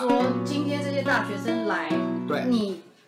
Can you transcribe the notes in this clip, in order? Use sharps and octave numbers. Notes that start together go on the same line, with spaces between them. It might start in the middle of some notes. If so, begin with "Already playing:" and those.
C#4
A#2 F#3 B3
C#4
E4
B2 F#3 E4